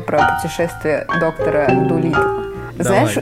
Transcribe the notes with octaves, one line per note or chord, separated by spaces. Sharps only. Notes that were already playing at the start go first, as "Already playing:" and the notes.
F#5 G5 A#5 D#6 F6 F#6
C#6 G6 G#6
G#4 C5
C3 F#3 G5 E7
G4 G#5 D#6 F6